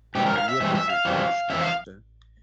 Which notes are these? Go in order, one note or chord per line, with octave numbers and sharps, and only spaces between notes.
G#2 E3 G3 G4
A#4
F5
E5
G#2 E3 G3 E5
E5
F5
F2 E3 G3
F2 E3 E5
F5